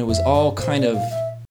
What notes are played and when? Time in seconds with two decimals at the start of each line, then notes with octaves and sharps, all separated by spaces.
0.09 F2 E5
0.34 G2 D5
0.59 A#2 C5
0.77 D5
0.94 F5
1.10 E5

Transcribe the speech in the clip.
it was all kind of